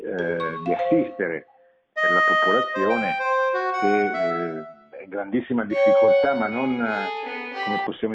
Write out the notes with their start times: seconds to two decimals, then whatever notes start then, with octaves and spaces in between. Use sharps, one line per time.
0.19 G#4
0.40 C#6
0.66 F5
0.79 C5
1.97 D#5
2.74 C5
2.90 G5
3.19 C5
3.54 F#4
3.73 F#5
4.14 E5
5.71 C#5 G5
6.07 F#5
6.52 G#4
6.86 G#4 A4
7.25 B3
7.53 G4 B5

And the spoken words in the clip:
eh, di assistere la popolazione che eh, è in grandissima difficoltà, ma non eh, come possiamo